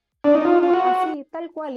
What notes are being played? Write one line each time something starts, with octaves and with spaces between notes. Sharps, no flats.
D4
D#4
F4
F4
F#4